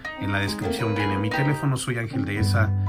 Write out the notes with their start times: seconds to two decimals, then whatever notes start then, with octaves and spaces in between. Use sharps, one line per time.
0.05 D#4
0.47 G#3
0.62 D#3 A3 A#3
0.78 A2 A#3 B4
0.96 B3 G#4
1.31 D#4 G4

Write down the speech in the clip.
en la descripción viene mi teléfono. Soy Ángel de Esa.